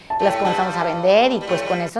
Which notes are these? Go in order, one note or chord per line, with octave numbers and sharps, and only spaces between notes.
A5
A2 A3
G5
G2 G3 A5
G3
A2 A3
G3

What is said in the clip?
las comenzamos a vender y pues con eso